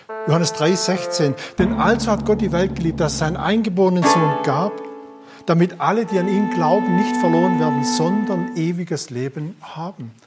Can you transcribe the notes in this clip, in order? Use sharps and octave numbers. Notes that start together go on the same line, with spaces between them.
A3
F3
C#2 A3 A#3
A3 C#4 D4 G#4 A4 B4
B3 A4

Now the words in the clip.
Johannes 3, 16. Denn also hat Gott die Welt geliebt, dass es seinen eingeborenen Sohn gab, damit alle, die an ihn glauben, nicht verloren werden, sondern ewiges Leben haben.